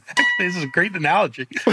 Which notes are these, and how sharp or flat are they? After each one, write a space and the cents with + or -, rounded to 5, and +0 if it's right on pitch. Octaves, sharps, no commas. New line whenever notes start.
B5 -25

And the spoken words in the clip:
actually, this is a great analogy.